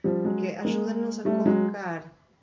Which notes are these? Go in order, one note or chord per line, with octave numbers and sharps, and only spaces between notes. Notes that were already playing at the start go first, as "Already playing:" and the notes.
F3 G3
F#3 G#3
G#3 A#3
G3 A3
F#3 G#3